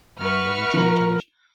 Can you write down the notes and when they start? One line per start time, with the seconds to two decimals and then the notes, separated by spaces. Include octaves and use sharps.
0.19 F#4 B4 E5 C#6 F6
0.74 F3 A#4